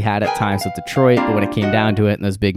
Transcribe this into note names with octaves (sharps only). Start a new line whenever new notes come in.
G#4 A#4 B4 G5 G#5
F5
F5
G3 A#3 C4 D4 E4 F4
F3 F#4 D#5 F#5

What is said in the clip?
had at times with Detroit, but when it came down to it in those big